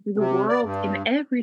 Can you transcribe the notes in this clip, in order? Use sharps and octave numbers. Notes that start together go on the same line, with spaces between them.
C3
D5
G2